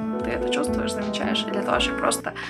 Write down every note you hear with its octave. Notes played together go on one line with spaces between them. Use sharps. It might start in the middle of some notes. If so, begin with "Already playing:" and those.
Already playing: A3
B3
B3
A3
G#3
A3
B3
C#4